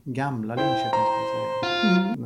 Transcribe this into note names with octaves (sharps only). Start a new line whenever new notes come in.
E4 C5 G5
C5 A#5
F4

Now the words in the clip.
Gamla Linköping ska jag säga. Mm.